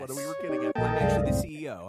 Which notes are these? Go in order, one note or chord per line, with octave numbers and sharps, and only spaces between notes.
C#5
D#4 G4 D5
A#1 A#3 A4 A#4 D#5 G5 A5
C2 F#2 G#3 G#4 D5 F5
A2 C4